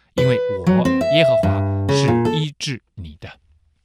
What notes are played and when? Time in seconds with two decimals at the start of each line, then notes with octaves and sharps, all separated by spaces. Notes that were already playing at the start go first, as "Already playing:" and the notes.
0.18 B4
0.67 F#3
0.85 C4
1.01 E5
1.43 G2
1.89 C#3
2.08 A#2
2.25 A4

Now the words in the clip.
因为我耶和华是医治你的。